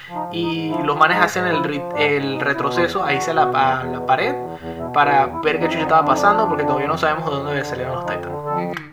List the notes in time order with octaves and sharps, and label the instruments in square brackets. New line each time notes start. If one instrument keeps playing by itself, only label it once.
[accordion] F3
D#4
G#2
D#4
G#2
F3 E4
F3
G#2 D#4
G#2
F3 E4
F3
G#2 D4
G#2
B2 D#4
B2 E4
E2 F4
E2 F#4
B2
B2
E2
E2
B2
B2
E2
E2
B2 E4
B2
D#4
E2
E4
E2
F2 D#4
E4
D3 D#4
F2 D4
D#4
D4
F3
F2
D3
F2
F3
F2
D3
F2
F3
F2 D#4
D3
F2 A4